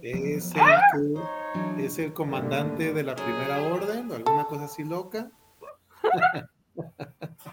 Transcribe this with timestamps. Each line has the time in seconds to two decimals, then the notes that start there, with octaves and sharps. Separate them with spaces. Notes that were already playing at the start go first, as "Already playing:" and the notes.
0.13 F3 F#3 B3
1.16 D#4 C5 C#5
1.54 E3 F#3 D4
2.27 G#2 D3 D#3 G3 A3 A#3
3.18 F#2 G#4
4.26 A4